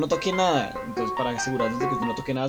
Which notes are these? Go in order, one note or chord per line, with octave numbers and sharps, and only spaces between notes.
C5
C6
G5
C5
F#4
A#5
G5
C5
F#4
A#5